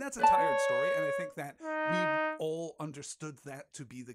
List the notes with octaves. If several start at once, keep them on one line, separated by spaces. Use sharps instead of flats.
B4 C#5 D5 A5
D#4